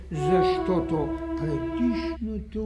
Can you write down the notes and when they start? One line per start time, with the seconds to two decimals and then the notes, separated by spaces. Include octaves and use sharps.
0.16 F#4
0.59 E4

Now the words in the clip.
защото предишното